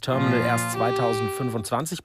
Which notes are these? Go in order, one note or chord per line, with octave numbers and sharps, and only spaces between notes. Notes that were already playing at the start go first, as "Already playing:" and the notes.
A#2 F3 F4
G4